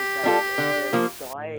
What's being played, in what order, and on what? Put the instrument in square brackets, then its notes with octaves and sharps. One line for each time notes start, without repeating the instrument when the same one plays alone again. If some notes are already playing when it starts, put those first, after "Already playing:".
Already playing: [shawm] G4
[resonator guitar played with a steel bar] G3 D4 F4 A4
D3
F3 A#3